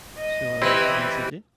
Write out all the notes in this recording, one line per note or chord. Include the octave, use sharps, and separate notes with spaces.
D#5
E3 G3 C4 E4